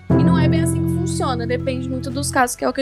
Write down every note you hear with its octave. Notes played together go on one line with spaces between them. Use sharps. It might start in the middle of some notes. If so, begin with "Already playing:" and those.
F2 C3 E4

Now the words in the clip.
E não é bem assim que funciona, depende muito dos casos, que é o que